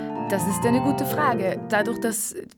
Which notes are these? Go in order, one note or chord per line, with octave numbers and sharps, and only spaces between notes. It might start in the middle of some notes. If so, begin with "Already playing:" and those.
Already playing: D3 A3
A5
A#2 A#5
A5
F2 A5
C6
C3 A#5
G5
G3 F5
C5
A2 A#4
A4
F3 F4
A#3
G3 E4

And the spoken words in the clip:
Das ist eine gute Frage. Dadurch, dass